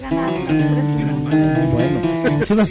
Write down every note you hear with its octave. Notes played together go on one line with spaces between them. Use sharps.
E3
F#3
F3
D#3
D3
D#3
E3
F3
E3
D3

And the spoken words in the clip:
gana Atlas 3-1 otra vez. Bueno. Chivas